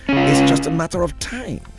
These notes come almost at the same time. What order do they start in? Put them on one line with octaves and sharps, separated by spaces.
C#4 C#3 F4